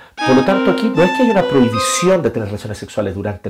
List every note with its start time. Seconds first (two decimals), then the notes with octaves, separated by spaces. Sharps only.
0.18 D#4 G#5
0.48 C4 A#4
0.95 A5
1.40 B4
1.73 C5 D#6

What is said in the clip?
Por lo tanto, aquí no es que haya una prohibición de tener relaciones sexuales durante